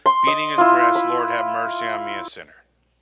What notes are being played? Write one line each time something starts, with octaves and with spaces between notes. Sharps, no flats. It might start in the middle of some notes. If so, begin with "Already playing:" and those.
C6
D#5
E4 F4
B5